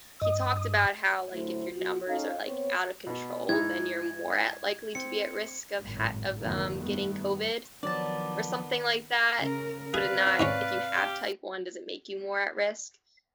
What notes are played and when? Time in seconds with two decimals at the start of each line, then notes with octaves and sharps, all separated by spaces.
0.22 G2 D#5 D#6
1.32 D2 F#3 A3 E4 C5
1.75 B1 F#4
2.07 C#4 D#4 A4 F5
2.44 B3 C4 C#5
3.07 B2 B3
3.49 G#2 D#4 E4 G#6
4.95 C4 C#7
5.81 G#1 F#2 A2
6.40 F1 G#2 D3 D#3 F3 A#3
6.80 G2 D#3 G3 A3 B3
7.83 D#3 F3 F#3 B3 D4 D5 A5
9.39 C#3 A#4
9.94 C3 G#4 B4 D5 F5
10.40 G#2 G#3 C#4
10.96 G4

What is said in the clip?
he talked about how like if your numbers are like out of control, then you're more at likely to be at risk of ha- of um, getting COVID or something like that. But not if you have type one, does it make you more at risk?